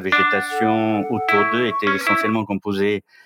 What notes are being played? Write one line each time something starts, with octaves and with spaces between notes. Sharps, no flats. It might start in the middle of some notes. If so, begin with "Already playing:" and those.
D4 F#5
F#5
A4
A4
F#5
A4
E4 C#6
C#6
C#6
C#4 B4
E4 C#6